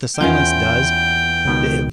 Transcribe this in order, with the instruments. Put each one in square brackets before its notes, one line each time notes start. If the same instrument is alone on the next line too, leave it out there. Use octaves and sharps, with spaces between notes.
[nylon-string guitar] E2 C#4 F4 [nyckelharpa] G5 [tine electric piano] G6
[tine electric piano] C#2 B2 D#3